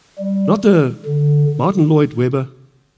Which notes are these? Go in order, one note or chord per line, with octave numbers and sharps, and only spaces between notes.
G3
D3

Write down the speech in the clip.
Not the Martin Lloyd Webber